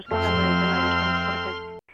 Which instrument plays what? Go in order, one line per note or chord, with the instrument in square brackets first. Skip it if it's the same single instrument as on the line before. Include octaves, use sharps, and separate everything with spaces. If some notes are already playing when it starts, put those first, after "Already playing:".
[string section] F2 [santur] A3 [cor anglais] C4 [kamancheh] C6 F6